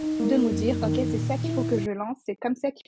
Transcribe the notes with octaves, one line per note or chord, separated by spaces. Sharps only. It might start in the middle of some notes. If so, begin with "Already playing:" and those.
Already playing: D#4
A#3
F#2
D#3
A#2
E4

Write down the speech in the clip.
de nous dire ok c'est ça qu'il faut que je lance, c'est comme ça qu'il